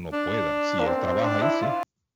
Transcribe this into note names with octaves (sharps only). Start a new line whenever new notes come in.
D4
A#3
C4
D4
E4
F4